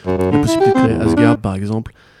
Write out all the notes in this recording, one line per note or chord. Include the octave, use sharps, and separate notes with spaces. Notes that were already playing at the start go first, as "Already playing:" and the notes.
F#2
F#2
D3
E4
G4
C4
E2
E2
D4